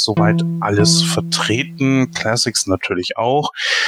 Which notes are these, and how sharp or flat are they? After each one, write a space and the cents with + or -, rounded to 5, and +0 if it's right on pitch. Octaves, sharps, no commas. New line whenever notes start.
E3 +30
E3 +30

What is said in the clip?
soweit alles vertreten. Classics natürlich auch.